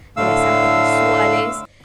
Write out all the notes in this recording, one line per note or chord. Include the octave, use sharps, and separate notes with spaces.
A2 D3 A3 F5 E6